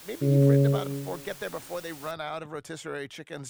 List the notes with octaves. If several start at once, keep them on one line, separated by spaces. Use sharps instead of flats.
C#3